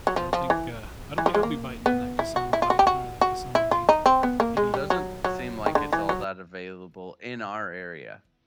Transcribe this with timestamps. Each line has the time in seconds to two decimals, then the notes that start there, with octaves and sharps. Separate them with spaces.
0.07 F#3
0.16 F3
0.33 F3
0.50 E3
1.18 E3
1.26 F3
1.35 G#3
1.43 A#3
1.86 B3
2.19 E4
2.36 F#4
2.53 E4
2.62 F4
2.70 F#4
2.79 G4
2.87 F#4
3.21 F#4
3.55 E4
3.71 F4
3.89 D#4
4.06 C4
4.23 B3
4.40 A#3
4.57 G#3
4.74 G3
4.90 F#3
5.25 F#3
5.66 D#3
5.75 D3
5.93 E3
6.09 F#3